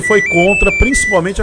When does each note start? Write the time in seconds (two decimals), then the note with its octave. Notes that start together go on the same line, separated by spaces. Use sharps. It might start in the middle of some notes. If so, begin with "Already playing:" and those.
0.03 B6
0.26 D7
0.47 E7
0.70 D7
0.91 B6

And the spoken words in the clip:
foi contra principalmente